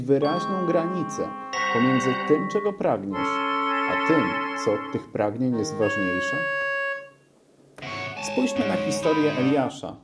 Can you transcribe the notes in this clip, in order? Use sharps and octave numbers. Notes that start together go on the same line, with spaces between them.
G#3 C4 C#6 G6
G3 C5 F#5 A#5 C#6 A#6 B6
C#4 A4 C6
D#3
C#5
C3 C#5 F#5
G#3 C#5 G#5 A5
G#2
G#1 G#3 D#4 E4 B5
D3 D4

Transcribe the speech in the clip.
wyraźną granicę pomiędzy tym, czego pragniesz, a tym, co od tych pragnień jest ważniejsze? Spójrzmy na historię Eliasza